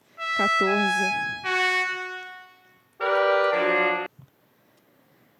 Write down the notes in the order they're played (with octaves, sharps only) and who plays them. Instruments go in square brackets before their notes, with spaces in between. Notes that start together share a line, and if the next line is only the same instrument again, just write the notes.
[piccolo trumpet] E5
G#5
F#4
[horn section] G4 A#4 B4 D5
F3 F#3 D4 F#4 A5